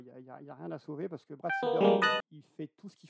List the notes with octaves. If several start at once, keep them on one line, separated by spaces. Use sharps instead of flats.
G5
A#3 B3
G3 G#3 A#3
B4 D#5 A5 D#6 F#6